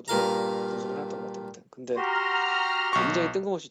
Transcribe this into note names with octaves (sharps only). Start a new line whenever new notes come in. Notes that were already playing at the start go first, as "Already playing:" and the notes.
G2 A#2 F5 A#5
F#4 G4 A#5 C6 F6
B1 C#6